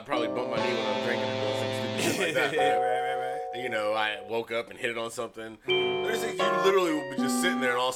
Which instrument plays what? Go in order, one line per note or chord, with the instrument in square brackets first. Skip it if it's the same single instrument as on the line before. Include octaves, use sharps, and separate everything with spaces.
[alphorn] C3 [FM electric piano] D#4 D5
[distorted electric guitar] A2 A3 [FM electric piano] C#5 A5
[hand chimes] A#4 C5 F#5
[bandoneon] G2 D3 [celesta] F#4 D7 G7
[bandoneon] D#3 F4 [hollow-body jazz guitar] C#5 E5
[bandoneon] A#5
[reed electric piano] B3 [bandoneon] G4